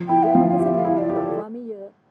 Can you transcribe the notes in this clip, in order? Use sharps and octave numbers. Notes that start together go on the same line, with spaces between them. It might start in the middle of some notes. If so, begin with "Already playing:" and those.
Already playing: F3
E4 G5
E5
F3 F5
F5
G4 E5
F5
E4
D5
G4
A4